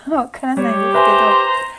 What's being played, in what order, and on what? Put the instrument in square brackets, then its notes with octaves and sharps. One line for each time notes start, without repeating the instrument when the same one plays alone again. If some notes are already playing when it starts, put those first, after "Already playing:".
[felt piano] G3 [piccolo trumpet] G4 [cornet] C#5
[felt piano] B4 E5 G#5 [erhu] C5 [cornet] A#5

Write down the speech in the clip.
わからないんですけど、